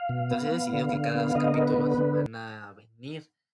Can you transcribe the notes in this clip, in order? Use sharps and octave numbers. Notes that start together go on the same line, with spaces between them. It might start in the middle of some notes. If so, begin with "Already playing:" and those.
Already playing: F5
B2
B3
B3
D3
D3
B3
D3 D#5
B3 A#4
B4
D3
B4
D3